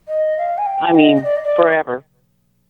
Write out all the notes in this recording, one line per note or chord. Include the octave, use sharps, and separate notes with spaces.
D#5
F5
G#5
G5
D#5
D#5
D5
D#5
D5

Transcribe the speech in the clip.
I mean, forever.